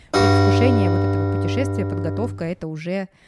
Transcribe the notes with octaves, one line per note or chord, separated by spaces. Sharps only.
G2 F#4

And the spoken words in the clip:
предвкушение вот этого путешествия, подготовка— это уже